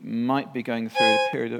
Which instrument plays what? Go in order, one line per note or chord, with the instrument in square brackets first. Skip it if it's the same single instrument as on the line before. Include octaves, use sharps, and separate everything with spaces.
[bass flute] C5 [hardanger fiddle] G#5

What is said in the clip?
might be going through a period